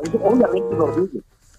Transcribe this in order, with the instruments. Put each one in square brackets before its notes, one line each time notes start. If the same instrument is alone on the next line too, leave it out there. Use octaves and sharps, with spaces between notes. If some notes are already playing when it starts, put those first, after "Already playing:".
[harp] A1 C4 C#4 G#5
B1 A#4 D5
F4 F#4 G#5 A#5 C6
D2 A2 G#4 A4 E7
B5 D#6 E6 F#6 A#6 B6